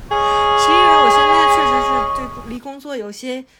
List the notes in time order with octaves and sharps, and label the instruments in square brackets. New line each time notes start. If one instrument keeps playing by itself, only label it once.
[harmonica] C#4 D#5 C#6 [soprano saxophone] G#4